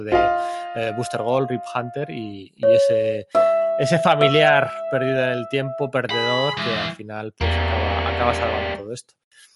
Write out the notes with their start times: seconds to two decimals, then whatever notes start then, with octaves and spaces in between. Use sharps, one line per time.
0.12 F4 D#5 F5
2.63 C#5
3.35 E5
4.21 E5
6.10 G#4 B5
6.57 E3 G#3
7.41 E2 G3 A#3